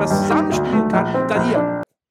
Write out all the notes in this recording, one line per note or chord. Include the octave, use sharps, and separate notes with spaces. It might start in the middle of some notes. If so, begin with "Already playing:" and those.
Already playing: D#2
G2
D#4
D2
A3
A#1
C4
A#1
D4